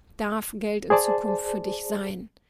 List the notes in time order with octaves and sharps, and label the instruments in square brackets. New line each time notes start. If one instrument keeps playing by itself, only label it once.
[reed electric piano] G#4 C5 D5 A5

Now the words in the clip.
darf Geld in Zukunft für dich sein?